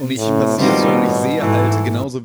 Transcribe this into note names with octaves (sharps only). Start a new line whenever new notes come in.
A2
B2 D#3 G3 C4 F4
G#2 E3 A3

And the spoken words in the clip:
und nicht passieren, sondern ich sehe halt genauso